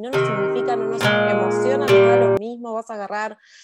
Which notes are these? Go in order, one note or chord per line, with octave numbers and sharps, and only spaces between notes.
C3 D#3
A#2 F3 G#3
A#2 G3